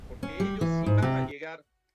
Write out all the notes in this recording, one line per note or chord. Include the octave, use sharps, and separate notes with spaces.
C#4
G3
E3
G#2
C3